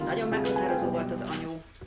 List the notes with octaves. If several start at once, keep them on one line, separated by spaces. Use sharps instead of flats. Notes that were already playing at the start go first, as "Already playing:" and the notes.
Already playing: D2 C3 G3 F4
D2 C3 G3 G#4
B4
G#5
G5
B1 B2 G3